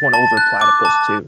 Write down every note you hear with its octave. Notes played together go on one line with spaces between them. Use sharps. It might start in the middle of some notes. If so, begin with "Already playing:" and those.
Already playing: A6
A5
F#6
D6
A5